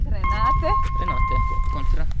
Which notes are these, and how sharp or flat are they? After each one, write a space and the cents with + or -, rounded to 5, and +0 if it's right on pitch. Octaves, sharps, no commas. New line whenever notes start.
C6 +40
C6 +15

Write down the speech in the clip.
Renāte, Renāte, kontra.